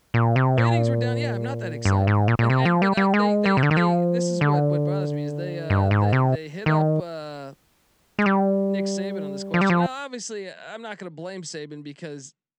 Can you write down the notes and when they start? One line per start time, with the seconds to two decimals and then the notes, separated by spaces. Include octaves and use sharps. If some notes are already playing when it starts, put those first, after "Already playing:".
0.14 A#2
0.36 C3
0.58 A#2
1.85 G2
2.07 G#2
2.28 A#2
2.39 A#2
2.50 C3
2.65 F3
2.82 G3
2.97 G3
3.14 G#3
3.46 G3
3.57 C3
3.63 D3
3.71 D#3
3.77 F3
4.41 D3
5.70 G2
5.91 G#2
6.13 C3
6.66 D#3
8.19 G#3
8.26 G3
9.54 F3
9.61 G3
9.70 F3